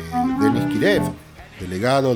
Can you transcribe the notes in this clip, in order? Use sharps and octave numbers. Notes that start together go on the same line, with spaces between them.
B3
C4
C#4
C3 E3 G3 D4
E2 C3 F3 A3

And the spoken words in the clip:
Denis Kirev, delegado